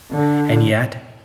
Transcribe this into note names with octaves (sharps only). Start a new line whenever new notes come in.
D3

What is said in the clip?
And yet,